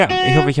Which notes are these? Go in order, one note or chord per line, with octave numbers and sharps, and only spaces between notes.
F#4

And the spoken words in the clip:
ja, ich hoffe, ich